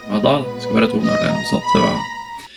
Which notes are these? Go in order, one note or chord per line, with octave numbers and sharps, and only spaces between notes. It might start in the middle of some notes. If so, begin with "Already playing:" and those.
Already playing: A#2 G#3 B3 D#5
B4
D#5
A#5
B5
A#5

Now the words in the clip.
var da det skulle være 2-0 eller noe sånt. Det var